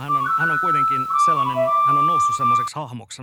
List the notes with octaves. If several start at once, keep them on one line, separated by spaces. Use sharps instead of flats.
D6
C#6
F#6
E6
F#6
E6
C#6
D6
C#6
B5
E5
D6
D6